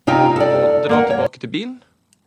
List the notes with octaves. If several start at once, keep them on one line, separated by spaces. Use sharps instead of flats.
C3 D#4 F4 G5
A4 D5
A#3 A#4 F#5
C#5